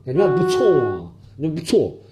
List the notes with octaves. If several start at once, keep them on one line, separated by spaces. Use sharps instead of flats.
F#4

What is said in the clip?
感觉还不错啊，那不错。